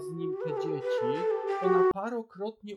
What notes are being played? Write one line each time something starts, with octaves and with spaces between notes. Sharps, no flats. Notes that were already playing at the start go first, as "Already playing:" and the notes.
Already playing: F#4
G4
B4
A4
G4
B4
A4
A4
G4
G4
F#4